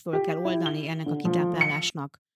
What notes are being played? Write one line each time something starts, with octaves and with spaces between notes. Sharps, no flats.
G4
E4
G7
D3
F3
C#7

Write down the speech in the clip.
föl kell oldani ennek a kitáplálásnak